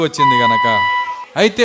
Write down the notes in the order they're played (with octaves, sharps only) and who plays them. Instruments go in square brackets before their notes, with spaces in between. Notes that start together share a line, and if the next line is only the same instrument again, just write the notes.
[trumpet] B5